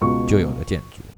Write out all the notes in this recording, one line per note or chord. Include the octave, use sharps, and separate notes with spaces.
C#2 B2 C#6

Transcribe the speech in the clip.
旧有的建筑。